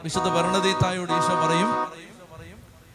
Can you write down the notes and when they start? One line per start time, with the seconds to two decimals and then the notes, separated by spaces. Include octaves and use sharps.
0.13 B3 D#4 F#4
1.08 B3 D#4 F#4